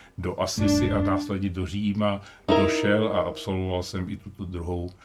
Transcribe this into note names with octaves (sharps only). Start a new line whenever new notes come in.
D#1 G2 A3 D4
D#4 E4 A#4